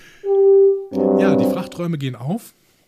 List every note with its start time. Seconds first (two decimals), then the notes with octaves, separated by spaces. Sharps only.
0.24 G4
0.92 G2 F#3 G3 C4